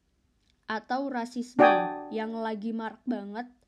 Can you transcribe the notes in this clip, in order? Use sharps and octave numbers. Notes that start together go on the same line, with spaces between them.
D4 F#4 D5 G5 G#5 D#6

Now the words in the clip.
atau rasisme yang lagi marak banget